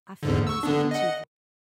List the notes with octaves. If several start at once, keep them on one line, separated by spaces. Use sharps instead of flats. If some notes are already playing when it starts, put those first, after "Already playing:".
E2 G#2 D3
C#6 E6
D3 B3 D4
D#5 F#5